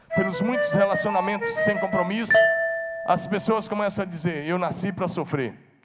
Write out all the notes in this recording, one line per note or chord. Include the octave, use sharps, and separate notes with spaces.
E5
B4
D5
D5
D#5
A5
A#4
D#5
E5
E5
E5 A6